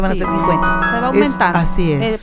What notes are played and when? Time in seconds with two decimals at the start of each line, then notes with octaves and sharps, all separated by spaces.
0.24 F#2 E3 B5 D#6
0.44 A#5 C#6
0.62 D#6 F#6
0.82 E6 G#6